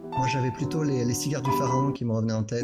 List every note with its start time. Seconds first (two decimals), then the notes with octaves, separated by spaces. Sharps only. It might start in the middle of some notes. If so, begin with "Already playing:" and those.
Already playing: E3 B3 E4 G4
0.12 A5
0.57 D3 F#3 B3
1.45 E2 B2 G3 D4 G4 B5
1.66 B5